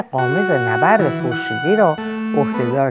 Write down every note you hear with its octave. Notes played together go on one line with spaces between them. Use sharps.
F#4
E3
F#5
A3
B3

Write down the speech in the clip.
قامز نبرد خورشیدی را عهدهدار